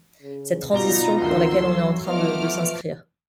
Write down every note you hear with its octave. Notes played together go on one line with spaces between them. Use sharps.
C#3
B2 B3 D#4 F4 D5 A#5 G7
D2 D#3 C4 C6 E6
F#3 A4 C#5
A3 B3 F4 D#5 D6 F6
F3